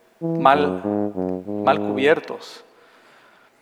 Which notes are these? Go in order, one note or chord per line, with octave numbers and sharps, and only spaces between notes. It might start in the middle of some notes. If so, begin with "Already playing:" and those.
E3
F#2
G#2
F#2
G#2